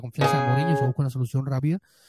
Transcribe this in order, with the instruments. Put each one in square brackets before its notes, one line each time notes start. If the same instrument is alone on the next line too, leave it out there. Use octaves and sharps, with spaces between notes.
[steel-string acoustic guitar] C#3 G#4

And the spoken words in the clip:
confianza de Mourinho y se busca una solución rápida,